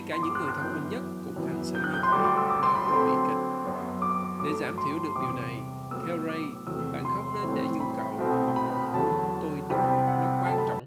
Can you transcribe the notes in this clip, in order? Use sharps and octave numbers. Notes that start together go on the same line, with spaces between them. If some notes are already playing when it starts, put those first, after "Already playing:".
Already playing: G2 E3 B3
C6
D6
F#6
F#6
F#2 E3 B3 G6
F#2 E3 B3
G6
F#6
G6
C6
D2 D3 G3 D6
D6
E6
D6
C6
B5
D2 D3 F#3 C4 C6
F#2 F#3 B3
D6
G2 F#3 A3 D6
C6
E2 C3 G3 D6
A2 F#3 B3 E6
D6
E2 C3 F#3 A3 E6
C6
A2 E3 G3 C4
B5
C2 B2 A3 C4
B5
E2 D3 F#3 A5
C2 C3 G3 C4 B5
F#5
F#2 D3 A3 A5
B5